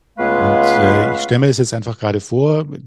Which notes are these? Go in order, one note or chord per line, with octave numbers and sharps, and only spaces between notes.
C#2 G#3 A3 B3 B4 F5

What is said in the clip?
Und äh, ich stelle mir das jetzt einfach gerade vor,